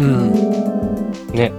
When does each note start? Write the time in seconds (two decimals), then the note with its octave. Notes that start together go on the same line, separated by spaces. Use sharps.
0.06 B3
0.15 G3
0.24 A3
0.33 G#3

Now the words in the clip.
う。ん。ね。